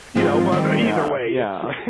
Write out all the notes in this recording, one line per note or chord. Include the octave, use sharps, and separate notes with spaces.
G#2 F3 G#3 C4 F4
D#3 G3 C4